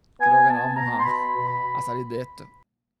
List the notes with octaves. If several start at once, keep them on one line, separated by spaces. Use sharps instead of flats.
B3 G#5
B3 A5
B3 A#5
C6
B2 B5
B2
B5